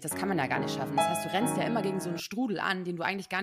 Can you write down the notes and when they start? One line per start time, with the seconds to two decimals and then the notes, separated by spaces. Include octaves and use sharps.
0.11 F#2
0.54 D#3 G#3 C#4
0.98 G#2 E5 G#5
1.41 D#3 F#3 C#4